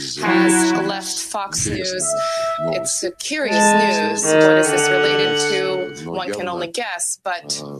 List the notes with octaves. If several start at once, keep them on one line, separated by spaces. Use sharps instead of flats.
F#3 E4
E5
G#3 A5
D#3
D3 F#5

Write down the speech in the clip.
has left Fox News. It's a curious news. What is this related to? One can only guess, but